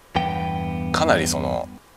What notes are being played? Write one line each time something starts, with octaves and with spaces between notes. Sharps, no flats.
E2 G2 B3 G5